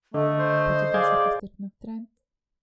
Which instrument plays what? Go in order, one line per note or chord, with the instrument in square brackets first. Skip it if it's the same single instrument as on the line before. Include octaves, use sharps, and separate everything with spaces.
[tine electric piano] D3 [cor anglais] A3 [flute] D#5
[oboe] C5
[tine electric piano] G#4 F5 G#6 [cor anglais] D5